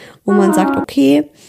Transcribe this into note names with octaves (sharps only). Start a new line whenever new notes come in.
F#4
F4
D#4
C#4